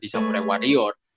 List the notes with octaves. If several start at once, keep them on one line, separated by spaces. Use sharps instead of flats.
G#3 A3 B4 C#5